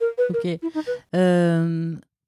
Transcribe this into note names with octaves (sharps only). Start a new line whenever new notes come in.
A#4
B4
A#4
E4
D#4
B4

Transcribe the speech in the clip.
Ok. Euh,